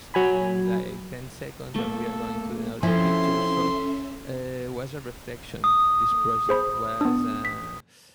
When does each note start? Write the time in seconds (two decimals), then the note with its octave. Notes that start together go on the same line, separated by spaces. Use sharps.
0.14 F#3 G#5 B5
1.76 A3 A#3 A4
2.83 F3 C4 C#4 E4 A4 E5 G#5 C6
5.64 D#6
6.49 G#4 C5 B5
7.01 B3 D4
7.45 B6